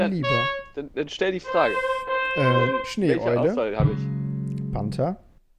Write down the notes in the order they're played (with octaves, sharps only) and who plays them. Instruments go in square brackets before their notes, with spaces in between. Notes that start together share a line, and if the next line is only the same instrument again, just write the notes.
[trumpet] C#5
[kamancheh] C5
C5
[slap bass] C#3 F#3 G#3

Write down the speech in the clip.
dann- lieber? Dann, dann stell die Frage. Äh, Welche Schneeeule, Auswahl habe ich? Panther,